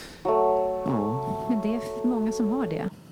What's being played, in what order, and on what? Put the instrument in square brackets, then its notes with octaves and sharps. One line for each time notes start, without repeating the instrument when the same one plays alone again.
[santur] F#3 A3